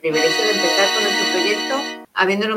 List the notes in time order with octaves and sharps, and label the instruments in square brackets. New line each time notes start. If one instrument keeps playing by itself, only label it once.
[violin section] A#3 D#4 F#4 D#5 F#6 B6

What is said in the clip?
privilegio de empezar con nuestro proyecto habiéndolo